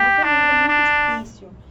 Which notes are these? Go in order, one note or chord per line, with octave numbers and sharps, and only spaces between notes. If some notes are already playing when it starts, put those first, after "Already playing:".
Already playing: G4
D4
D4